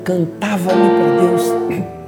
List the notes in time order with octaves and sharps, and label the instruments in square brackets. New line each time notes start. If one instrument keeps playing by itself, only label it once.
[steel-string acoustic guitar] A2 F3 G4 [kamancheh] A#3